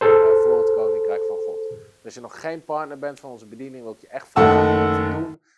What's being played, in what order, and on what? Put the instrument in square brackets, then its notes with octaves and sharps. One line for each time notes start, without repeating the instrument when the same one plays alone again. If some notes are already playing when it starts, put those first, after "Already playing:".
[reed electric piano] G#4 A4 C5
[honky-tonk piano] F#1 D#3 A3 F#5 A5 E6